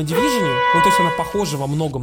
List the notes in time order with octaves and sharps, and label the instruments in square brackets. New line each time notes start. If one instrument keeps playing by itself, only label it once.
[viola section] B4 C#5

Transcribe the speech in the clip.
Division, ну, то есть она похожа во многом